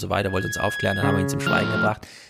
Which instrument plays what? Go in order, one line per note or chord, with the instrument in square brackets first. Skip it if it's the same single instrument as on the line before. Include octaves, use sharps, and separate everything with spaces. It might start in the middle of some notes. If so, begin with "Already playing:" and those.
[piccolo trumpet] G#6
[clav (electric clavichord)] C#3
[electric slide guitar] F3 A3 [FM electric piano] F6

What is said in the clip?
so weiter, wollte uns aufklären, dann haben wir ihn zum Schweigen gebracht.